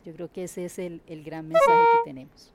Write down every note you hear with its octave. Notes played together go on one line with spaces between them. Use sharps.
E5
C#5
A#4